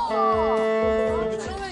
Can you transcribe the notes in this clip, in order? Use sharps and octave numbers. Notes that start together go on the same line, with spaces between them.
A3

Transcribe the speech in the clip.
그러면